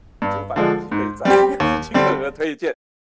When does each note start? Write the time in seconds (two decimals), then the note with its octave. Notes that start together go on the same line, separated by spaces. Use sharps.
0.22 G2
0.56 D3 F3 G#3 D4
0.92 G#2
1.25 G3 C4 G4
1.60 D#2
1.94 D3 G3 C4